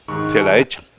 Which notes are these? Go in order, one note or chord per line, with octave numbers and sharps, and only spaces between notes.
G#2 D#3 C#6
G#5